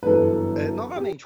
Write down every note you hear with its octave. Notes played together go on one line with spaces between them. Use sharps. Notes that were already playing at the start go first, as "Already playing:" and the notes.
B4
G1 F#2 E3 A4
G4